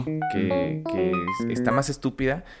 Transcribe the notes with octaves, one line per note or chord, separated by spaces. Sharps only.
D#3
F#5
G#2
C#4
D#3
E4
F#3
D#6
C6
A#2
B2
C#5